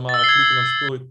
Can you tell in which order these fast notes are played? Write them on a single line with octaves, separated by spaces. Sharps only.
A6 E6 G7 C7 G#6